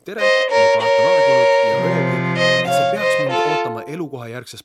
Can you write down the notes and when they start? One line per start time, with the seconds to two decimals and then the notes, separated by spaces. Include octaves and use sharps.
0.20 C5 D#5
0.51 A#4 C#5
0.82 A#4 C#5
1.75 C3 F3
2.37 C5 D#5
2.69 C#5 F5
2.99 C5 D#5
3.31 F4 A4